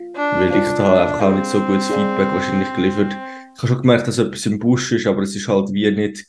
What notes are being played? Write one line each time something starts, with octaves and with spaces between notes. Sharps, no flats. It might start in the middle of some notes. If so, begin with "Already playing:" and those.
Already playing: F4 F5
D4
D4 F4 C5 F5
C4 D#4 G#4 D5 F5
D#4 G#4 D5 F5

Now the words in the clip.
weil ich da einfach auch nicht so gutes Feedback wahrscheinlich geliefert. Ich habe schon gemerkt, dass etwas im Busch ist, aber es ist halt wie nicht